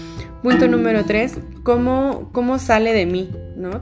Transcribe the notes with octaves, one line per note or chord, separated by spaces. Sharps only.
F#3 D#4 E4 A#6